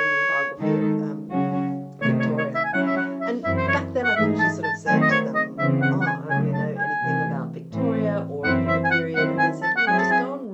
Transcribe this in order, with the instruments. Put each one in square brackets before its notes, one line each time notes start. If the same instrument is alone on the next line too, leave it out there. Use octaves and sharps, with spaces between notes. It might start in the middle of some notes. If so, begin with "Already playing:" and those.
Already playing: [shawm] C#5
[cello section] D#3 G#3 D#4 A4
C#3 F#3 C#4 F#4
[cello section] C3 D#3 A3 [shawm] C#5
[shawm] C#5
C#5
E5
G#5
[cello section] F#3 C#4 E4 [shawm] F#5
[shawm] E5
F#5
E5
[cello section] F#2 E3 C4 E4 [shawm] E5
[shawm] C5
C#5
F#5
[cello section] G#2 E3 A3 D#4 G#4 [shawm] E5
[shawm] A5
A5
[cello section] D#3 F#3 A3 C4 [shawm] G#5
[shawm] D#5
C#5
D#5
[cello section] C#3 E3 C4 [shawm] E5
[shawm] F#5
F#5
G#5
[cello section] C#3 F#3 A3 [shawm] G#5
[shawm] A5
G#5
[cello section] C3 E3 A3
A2 E3 C4
[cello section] F#2 E3 C4 E4 [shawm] F#5
[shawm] E5
G#5
F#5
[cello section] D#3 F#3 C4 E4 [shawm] F#5
[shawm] G#5
A5
F#5
[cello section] F#3 C4 E4 G#4 [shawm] G#5
[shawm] A5
G#5